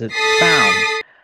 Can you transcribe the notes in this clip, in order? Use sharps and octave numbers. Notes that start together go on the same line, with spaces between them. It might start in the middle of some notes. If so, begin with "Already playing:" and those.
A4 D#6 A6 B6 C7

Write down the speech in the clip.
it sounds.